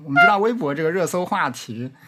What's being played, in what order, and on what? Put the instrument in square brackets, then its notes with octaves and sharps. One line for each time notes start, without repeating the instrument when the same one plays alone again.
[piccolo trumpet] F5